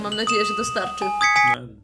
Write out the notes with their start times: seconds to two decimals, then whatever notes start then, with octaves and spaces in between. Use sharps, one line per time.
0.12 F#7
0.27 D#6 E7
1.02 G#5
1.21 D#6 G#6 B6 C#7
1.36 G#5 D#6 B6 C#7